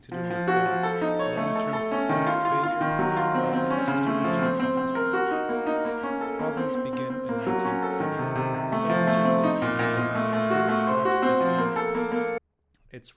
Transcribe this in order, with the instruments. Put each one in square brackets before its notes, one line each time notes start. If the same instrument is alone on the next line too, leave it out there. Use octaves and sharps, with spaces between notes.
[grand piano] F3
F3
F#4
F3
A4
D#4
C#5
A3
A4
A4
C#4
D#3
F4
F4
F4
D#3
F#3
F4
C4
C4
C#4
C#3
A3
F3
C4
C4
C4
A#4
F#4
D#4
A#3
D#4
A#3
C#4
A4
A#3
C4
C4
C4
C4
A#3
F#3
C#4
A4
D#3
C3
C3
C3
A3
F3
A3
C4
D#4
A#2
A#2
A#2
A3
A3
F#4
A3
C5
F#4
C4
F3
A#3
A4
A#3
A#3